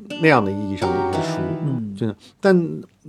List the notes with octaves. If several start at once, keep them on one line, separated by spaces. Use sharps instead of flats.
D4
F#3 G4 A#4
D#3 E3 B4